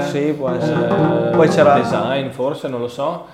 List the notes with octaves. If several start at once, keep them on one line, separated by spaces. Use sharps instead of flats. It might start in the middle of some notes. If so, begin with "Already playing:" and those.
Already playing: F3
F3
D#3
F3
G3
D#3
F3
F3
G3
G3
A#3
F3